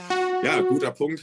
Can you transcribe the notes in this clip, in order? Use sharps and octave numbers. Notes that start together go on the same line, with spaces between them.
F#4